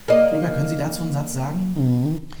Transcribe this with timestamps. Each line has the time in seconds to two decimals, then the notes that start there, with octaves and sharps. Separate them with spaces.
0.08 A#3 D#5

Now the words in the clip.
drüber. Können Sie dazu einen Satz sagen? Mhm.